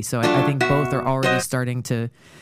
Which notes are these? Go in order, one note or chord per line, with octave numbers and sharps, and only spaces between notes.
F#3 A3 D4 F4
B2 F#4 E5
F#3 C5 D#5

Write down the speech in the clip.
So I, I think both are already starting to